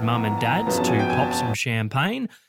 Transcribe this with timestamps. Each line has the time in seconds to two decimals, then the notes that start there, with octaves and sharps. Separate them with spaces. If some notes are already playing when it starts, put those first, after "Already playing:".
Already playing: A#1 A2 F3 B3
0.13 A#5
0.24 A#5
0.37 A5
0.45 A#5
0.66 G1 F2 C#3 F#3 B3 A5
0.77 A5
0.88 G#5
0.99 G5
1.10 G#5
1.21 A5
1.31 A5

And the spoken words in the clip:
mum and dad's to pop some champagne